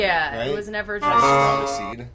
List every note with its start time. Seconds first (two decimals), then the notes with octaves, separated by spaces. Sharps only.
1.02 D4
1.12 A#3
1.22 C#3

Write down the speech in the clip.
Yeah, right? it was never how to sprout a seed.